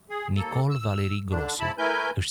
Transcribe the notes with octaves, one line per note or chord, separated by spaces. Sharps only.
G#4
D#2 A#3 A4
E6
D3 D4
G#2 E4 A5 B5
A3 E4 A#4 B4 G#5 G6